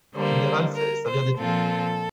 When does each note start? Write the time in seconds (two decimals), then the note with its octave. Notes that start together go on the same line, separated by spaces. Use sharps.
0.13 D3 G3 A#3 C5
0.75 A#4
1.06 C5
1.37 A#2 F3 C4 F4 A4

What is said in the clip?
En général, ça vient d'être Et